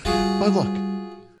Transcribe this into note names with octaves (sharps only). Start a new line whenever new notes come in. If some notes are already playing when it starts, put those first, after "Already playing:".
G3 F4 F#4 G#4